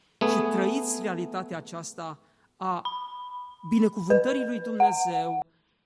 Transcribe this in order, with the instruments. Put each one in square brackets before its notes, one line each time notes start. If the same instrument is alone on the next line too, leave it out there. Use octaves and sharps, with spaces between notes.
[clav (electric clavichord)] A3 B3 G#4
[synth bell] B5
B4
F#5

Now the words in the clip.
și trăiți realitatea aceasta a binecuvântării lui Dumnezeu